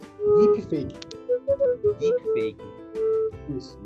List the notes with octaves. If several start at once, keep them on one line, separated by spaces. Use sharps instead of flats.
G#4
B4
C#5
C#5
B4
G#4
A4
B4
A4
A4